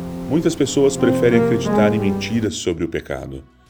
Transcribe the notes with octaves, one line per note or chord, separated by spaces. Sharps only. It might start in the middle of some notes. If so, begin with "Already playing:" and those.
Already playing: F2 C3
F2 C3
C4
A#3
G#3
G2 G3